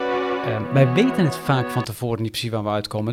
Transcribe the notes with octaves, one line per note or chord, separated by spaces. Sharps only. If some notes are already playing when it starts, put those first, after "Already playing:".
Already playing: C#4 F#4 B4 D5
E3 B3 F#4 C#5
B3 F#4 C#5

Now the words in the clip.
Ehm, wij weten het vaak van tevoren niet precies waar we uitkomen.